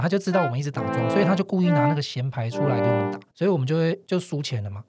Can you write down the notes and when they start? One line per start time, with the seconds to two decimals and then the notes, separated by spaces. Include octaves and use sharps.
0.32 F4
0.75 A2 E3 A3 C4
1.63 D4
2.52 A#2 G3 D4